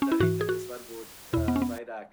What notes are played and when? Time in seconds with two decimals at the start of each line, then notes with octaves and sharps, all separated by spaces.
0.02 C#4
0.12 E4
0.20 G#2 E3 F#4
0.41 G#4
0.49 F#4
1.33 E2 B2 E4
1.48 B3
1.56 C#4
1.62 B3